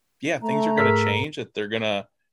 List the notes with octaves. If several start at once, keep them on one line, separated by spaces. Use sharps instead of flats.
A3 A#5
G#2 G#4 A#4 E6 F6 B6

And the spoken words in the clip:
yeah, things are going to change, that they're going to,